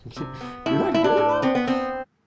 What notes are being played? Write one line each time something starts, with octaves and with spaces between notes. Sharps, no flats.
C3
B3
A2 E4
A2 E4
D4
A2
B3 C4
B3
B3 C4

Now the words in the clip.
you're not good enough?